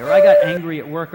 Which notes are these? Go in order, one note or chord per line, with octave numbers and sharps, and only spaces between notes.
D5
C5